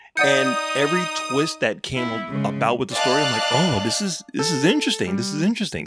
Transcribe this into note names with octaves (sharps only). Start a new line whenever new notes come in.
D#4 D5 F#5 D#6 G6 C#7
B3 E4
C#3 G#3
D5 D#5 F5 A5 F#6
A4
G3